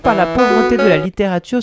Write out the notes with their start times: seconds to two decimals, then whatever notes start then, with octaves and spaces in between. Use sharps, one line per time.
0.04 E3
0.38 B3
0.50 F#4 A4
0.79 C#4